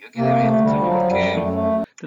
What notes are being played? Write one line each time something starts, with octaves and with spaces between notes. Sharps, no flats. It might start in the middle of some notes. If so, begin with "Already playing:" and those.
C3 A#3
A3
D2
G3
F3
F#3
F#2 G3
A3
F#2
A3